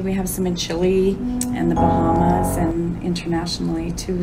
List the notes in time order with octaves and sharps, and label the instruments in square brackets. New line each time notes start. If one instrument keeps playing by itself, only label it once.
[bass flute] B3
[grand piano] F#1 [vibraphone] G#5